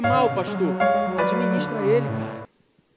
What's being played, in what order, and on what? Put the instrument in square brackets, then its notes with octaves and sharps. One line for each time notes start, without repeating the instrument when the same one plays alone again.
[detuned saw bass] G#2 [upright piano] C#5 F5
[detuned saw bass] D3
C#3
B2
G#3
F#3
[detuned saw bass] G#3 [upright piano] C#5 F5
[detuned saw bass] G#3
F#3
[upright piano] B4 D5
[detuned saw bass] F#3
D3
C#3
A2